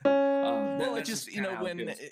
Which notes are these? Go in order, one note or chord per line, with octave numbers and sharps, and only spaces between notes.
C#4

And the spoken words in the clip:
um, well, it just, just you know, when